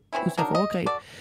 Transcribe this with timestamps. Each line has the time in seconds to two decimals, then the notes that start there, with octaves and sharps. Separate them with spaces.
0.13 E3 C4 C#4 E4
0.38 F#3 D4 D#4 A#4
0.55 D#5
0.86 F#4 A4 D5